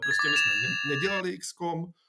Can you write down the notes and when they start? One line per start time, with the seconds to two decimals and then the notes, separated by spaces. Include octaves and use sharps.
0.02 G#6
0.11 A6
0.19 D6
0.28 F7
0.36 E7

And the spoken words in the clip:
Prostě my jsme ne, nedělali XCOM,